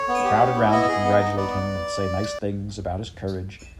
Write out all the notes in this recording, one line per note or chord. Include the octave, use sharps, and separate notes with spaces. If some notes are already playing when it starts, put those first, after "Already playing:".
Already playing: C#5
B3
G4
B3
E4
B3 D#5
G#4
B3
D#4
B3 D5